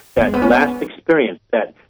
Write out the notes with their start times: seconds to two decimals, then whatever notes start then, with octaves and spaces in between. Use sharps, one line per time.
0.17 B3
0.25 G#3
0.34 B3
0.42 C#4
0.50 B3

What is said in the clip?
That last experience, that,